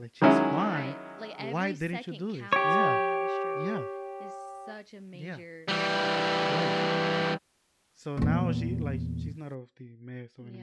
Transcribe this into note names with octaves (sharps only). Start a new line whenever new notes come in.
D#3 F#3 G#3 C#4 E4
G4 C#5
E3 G3
E2 A#2